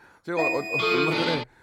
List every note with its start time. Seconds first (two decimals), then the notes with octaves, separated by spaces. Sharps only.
0.37 E4 E5 F#5 D#7
0.80 F3 A4 C#6
1.12 E2 D4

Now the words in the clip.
제가 어, 어, 얼마 전에